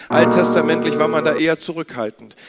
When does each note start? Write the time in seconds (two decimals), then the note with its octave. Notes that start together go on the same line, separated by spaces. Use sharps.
0.10 B2 G3 A#3 D#4 G#4
0.25 A4
0.35 G#4
0.60 A4
0.84 A4
1.20 B4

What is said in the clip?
Alttestamentlich war man da eher zurückhaltend.